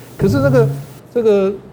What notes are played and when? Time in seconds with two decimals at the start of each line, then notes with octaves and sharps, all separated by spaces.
0.21 D3
0.29 A2
0.36 A#2
0.44 C#3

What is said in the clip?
可是这个这个